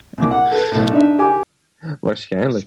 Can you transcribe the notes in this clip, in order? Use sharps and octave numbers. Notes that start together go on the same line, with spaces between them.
C2 A#2 D6
F#5
A4 B4
B1 A2
D4 D#4 E5
G4 G#5 D6